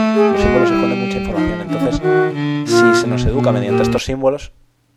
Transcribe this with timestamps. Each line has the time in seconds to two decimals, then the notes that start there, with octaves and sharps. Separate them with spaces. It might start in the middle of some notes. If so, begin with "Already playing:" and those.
Already playing: A3
0.15 G#4
0.29 G4
0.37 G#3
0.42 F#4
0.56 F4
0.69 G3 E4
1.35 F3 D#4
1.68 E3 D4
1.79 C#4
1.90 D4
2.01 D#3 F#4
2.34 D3
2.67 A#2 F4
3.01 B2
3.34 B2
3.66 A#2 G4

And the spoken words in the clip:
Los símbolos esconden mucha información. Entonces, si se nos educa mediante estos símbolos,